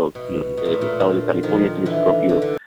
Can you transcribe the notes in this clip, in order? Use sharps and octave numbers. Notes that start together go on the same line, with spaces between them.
B2
B2
A#2
A2
A#2
D3
D#3 F3
D3 E3
D3
D3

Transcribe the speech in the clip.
El estado de California tiene su propio